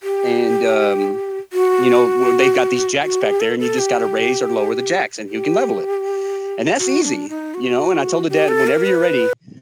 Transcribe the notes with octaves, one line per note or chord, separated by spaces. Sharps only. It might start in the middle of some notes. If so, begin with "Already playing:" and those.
G4
F#4
F#4
G4
A4
A4
G4
G4
F#4
D4
D#4
F#4
G4
A4
A#4
B4